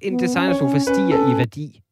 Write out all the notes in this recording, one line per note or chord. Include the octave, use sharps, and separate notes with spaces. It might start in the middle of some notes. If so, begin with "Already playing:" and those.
B3
C#4
C#5
C#4
C#4 B4
A4